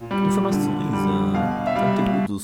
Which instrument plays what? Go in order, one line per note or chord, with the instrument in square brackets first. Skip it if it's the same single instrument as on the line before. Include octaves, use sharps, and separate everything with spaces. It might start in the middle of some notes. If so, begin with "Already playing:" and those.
Already playing: [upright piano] A#2
G3
D3
G3
B2 F5
E5
G3 F5